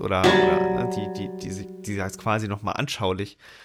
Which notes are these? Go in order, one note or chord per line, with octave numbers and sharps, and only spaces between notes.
F#3 G3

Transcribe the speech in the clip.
oder oder ne, die die die die das quasi noch mal anschaulich